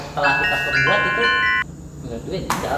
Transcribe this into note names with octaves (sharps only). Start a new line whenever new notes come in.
F#6 G#6 E7
A#6 F7
F6 F#6 G#6 A6 C7 D7
C6
C6 F#6 A6 D7 F#7
A#6 B6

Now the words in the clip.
telah kita perbuat itu menurut gue tidak.